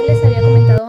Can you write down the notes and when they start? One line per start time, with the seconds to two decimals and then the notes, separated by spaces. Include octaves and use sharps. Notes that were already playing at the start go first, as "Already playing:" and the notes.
Already playing: A#4
0.08 A#2
0.24 A2
0.38 A#2 A#4